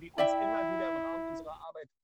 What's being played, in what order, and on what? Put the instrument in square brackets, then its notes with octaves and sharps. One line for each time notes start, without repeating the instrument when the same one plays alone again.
[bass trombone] E4 [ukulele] D5 E5 G5